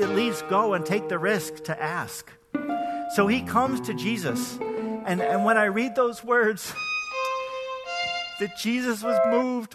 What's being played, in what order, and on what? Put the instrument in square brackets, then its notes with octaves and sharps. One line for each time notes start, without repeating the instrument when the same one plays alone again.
[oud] D#3 [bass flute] A#4
[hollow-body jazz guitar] D4
F5
F2
B2
B3
A4
A3
[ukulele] A4 C5 C#5 F5
[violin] D#6
C5
C5
F5
[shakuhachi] C5 [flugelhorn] E5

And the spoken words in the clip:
at least go and take the risk to ask. So he comes to Jesus. And, and when I read those words, that Jesus was moved